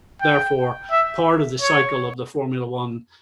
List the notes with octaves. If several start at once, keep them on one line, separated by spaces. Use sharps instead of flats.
G5
E5
C#5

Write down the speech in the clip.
therefore part of the cycle of the formula one